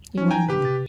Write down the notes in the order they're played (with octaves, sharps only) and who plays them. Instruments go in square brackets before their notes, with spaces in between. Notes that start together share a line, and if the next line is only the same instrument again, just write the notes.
[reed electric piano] F3 F#3 D#4 [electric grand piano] C#4
[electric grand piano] G5 G#5 A#5
[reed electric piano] A2 C#3 D4 [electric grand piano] G4 B4
[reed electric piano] C3 A6